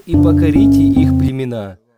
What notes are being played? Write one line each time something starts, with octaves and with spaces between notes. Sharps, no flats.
F2 C#3 D4
G1 C#4
F2 C#3 C4